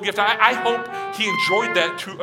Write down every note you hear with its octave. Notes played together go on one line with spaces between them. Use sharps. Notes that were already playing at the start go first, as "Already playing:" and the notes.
A3
F#4
G4
C6
F4